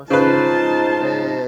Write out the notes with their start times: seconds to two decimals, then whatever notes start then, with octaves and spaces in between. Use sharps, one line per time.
0.10 G#2 C#3 D#4 F4 B4 C5 A5